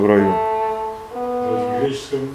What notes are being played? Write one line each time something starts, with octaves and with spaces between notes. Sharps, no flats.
A3
B3